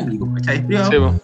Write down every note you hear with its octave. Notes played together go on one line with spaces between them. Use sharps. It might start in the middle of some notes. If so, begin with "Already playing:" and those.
B2
F2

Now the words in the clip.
público, ¿cachai? Es privado, Sí, po.